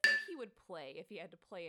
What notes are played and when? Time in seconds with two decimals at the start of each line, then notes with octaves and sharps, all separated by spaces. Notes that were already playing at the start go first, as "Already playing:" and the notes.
0.04 A6